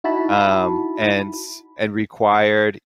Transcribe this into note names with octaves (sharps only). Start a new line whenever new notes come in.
D#4 E4 F#4 A5 B5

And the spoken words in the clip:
um, and and required